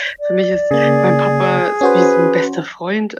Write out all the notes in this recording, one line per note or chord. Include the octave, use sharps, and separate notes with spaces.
D5
C#3 A#3 G#4
C#4 F#4 B4 C5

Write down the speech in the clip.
für mich ist mein Papa so wie so ein bester Freund.